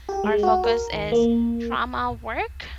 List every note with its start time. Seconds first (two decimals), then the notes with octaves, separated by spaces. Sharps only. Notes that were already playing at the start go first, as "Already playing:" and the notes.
0.09 G4
0.24 G#3
0.43 F#4
0.64 A#4
0.93 D#3
1.12 A#3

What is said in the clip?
Our focus is trauma work.